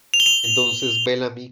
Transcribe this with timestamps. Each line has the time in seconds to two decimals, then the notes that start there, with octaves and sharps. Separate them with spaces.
0.14 F7
0.20 G7
0.26 F7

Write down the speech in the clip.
Entonces Bellamy,